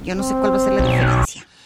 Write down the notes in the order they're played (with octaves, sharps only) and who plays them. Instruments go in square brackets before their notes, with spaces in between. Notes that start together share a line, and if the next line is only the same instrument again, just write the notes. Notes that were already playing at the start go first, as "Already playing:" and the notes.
[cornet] C4
[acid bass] B1